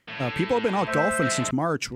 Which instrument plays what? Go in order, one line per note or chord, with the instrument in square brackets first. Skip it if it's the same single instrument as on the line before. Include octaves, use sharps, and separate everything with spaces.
[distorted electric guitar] A2
[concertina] C5 E5
[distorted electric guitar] G#3 D4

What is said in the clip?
uh, people have been out golfing since March.